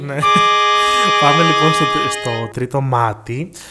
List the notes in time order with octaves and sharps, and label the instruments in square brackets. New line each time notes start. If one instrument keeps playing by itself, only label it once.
[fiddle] G#4 D#5 [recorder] D6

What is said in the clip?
Ναι. Πάμε λοιπόν στο, τρι- στο τρίτο μάτι.